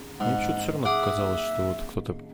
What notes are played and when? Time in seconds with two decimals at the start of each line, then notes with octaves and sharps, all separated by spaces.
0.20 G#2 F#5
0.85 G#4 E5 F#5 D6